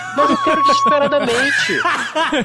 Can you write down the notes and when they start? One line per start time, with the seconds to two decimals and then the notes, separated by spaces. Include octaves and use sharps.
0.18 C#6